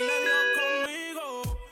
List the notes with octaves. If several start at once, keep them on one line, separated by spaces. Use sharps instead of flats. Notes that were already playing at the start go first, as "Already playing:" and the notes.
Already playing: B4 F#7
D#7
G#6
G#6
C#5 F7